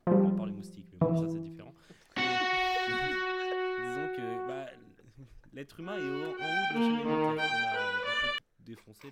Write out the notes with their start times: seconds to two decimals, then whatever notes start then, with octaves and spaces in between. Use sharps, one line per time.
0.07 F3 G3
1.01 E3
2.18 F#4 F#5
5.83 F#4
6.39 G5
6.73 A#3
7.05 D#3
7.39 G5
7.73 B4
8.05 D5